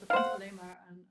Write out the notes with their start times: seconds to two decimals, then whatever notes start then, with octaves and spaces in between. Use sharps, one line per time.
0.10 F5
0.13 C5
0.16 F#5